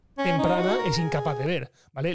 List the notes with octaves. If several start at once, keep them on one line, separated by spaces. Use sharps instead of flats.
C#4
D#4
F#4
A#4
G#4